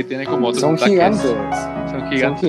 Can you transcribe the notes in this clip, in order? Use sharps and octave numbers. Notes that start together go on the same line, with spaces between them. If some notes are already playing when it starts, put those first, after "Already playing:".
Already playing: B2 F#3
B2 F#3 B3 E5
E5
C#2 C#3 E3 D#5
C#5
G#4
F#5
E5
C#2 C#3 E3 D#5
E5
G#5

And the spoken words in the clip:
y tienen como otros Son gigantes. Son gigantes. Son